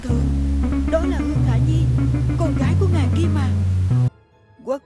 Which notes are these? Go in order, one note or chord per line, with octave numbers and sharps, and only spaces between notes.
C#2 C#3 B3
B3
C#4
D4
C#4
D4
C#2 B2
C#4
D4
D4
C#4
C#4
F#2 D3 B3
A3
B3
A3
G#3
B2